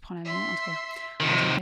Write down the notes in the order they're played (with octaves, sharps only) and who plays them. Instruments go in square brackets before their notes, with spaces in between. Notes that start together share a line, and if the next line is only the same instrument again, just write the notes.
[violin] E5 C6
[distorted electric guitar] C3 D#3 [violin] F4 E7